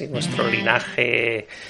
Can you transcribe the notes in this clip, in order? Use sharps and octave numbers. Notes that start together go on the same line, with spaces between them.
D3
F3
B2
G3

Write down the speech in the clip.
y nuestro linaje